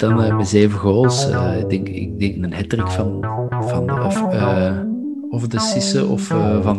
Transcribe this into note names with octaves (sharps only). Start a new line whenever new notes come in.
A2
G2
A2
B2
C#3
B2
A2
G2
F#2
G2
F#2
E2
F#2
G2
A2
B2
B2
A2
B2
C#3
B2
G3
A3
F#3
B2
F#3
G3
A3
B3
D4
C#4
D4
C#4
A3
A3
G3
E3
F#2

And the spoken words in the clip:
dan eh, met zeven goals. Eh, ik, denk, ik denk een hattrick van, van de, of, eh, of de Sisse of eh, Van